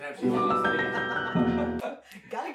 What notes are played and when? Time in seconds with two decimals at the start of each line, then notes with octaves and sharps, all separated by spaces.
0.22 B2 G3 B3
0.37 D6
0.50 E6
0.65 G6
0.79 A#6
0.97 G6
1.16 F#6
1.35 E2 B2 A#3